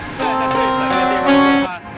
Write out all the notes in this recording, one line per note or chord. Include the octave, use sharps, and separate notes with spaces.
C4 D#4 A4
A4 A#4
F#3 D4 F#4
C#4